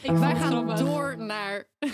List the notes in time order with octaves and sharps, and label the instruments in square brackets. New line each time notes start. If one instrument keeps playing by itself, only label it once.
[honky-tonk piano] E3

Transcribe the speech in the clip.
Wij het gaan grappig. door naar,